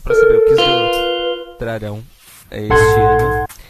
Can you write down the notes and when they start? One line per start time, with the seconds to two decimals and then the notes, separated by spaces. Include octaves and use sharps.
0.10 A4 A#4
0.58 F4 B4
2.69 A#1 G#2 A4 F#5 C6 G#6